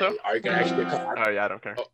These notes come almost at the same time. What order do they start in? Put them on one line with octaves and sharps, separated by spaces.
G3 F3 F#4 E4 C4